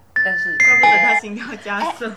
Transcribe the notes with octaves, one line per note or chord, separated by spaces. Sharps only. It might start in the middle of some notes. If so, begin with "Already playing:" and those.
A6
C7
G#5